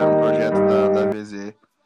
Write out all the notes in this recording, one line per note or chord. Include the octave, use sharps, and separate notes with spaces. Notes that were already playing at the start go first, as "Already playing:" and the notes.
Already playing: D#3 G3 A#3 D#4
G2 G3 D#4